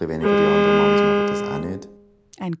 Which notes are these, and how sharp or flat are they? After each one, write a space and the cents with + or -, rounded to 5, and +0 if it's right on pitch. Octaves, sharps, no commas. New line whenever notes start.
G#3 -35 C5 -20